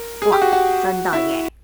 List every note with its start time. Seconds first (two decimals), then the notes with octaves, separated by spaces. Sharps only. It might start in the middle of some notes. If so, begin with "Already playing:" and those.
Already playing: A#4
0.22 G#4
0.32 G4
0.42 F#4
0.52 F#4
1.13 E4